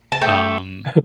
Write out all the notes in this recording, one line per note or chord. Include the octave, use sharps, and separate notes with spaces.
A5
A3 G5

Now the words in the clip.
Um,